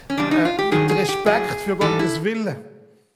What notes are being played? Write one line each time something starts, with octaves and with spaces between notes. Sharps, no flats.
C#4
E2 C#3 G3 D4
D#4
F4
G4
G2 D#3 F#3 G#4
G#4
G4
A2 F#3 G#4
G#2 E3 G3 A4
E4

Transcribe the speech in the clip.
äh, mit Respekt für Gottes Willen,